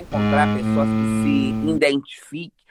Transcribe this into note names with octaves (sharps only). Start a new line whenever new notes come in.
G#2
A2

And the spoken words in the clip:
encontrar pessoas que se identifiquem